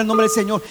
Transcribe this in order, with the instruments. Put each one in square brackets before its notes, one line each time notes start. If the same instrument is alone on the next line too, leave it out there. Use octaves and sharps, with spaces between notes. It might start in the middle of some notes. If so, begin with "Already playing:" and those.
[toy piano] A4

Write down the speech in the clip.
al nombre del Señor.